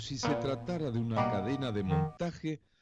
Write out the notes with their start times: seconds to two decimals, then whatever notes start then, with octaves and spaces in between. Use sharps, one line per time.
0.23 A#2 B3
1.16 B2 G3 A#3 D#5 F#5 D6
1.88 D#3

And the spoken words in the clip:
si se tratara de una cadena de montaje,